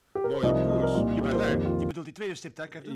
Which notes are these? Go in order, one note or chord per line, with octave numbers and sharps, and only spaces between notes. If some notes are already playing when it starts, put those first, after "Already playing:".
G4
A#4
C5
C2 C3 F3 D#4 D#5
A#4
C5
D#5
A#4
C2 A#2 A#3 D#4 F4
G4
C5
A#4
F2 D#3 A#3 G4
F4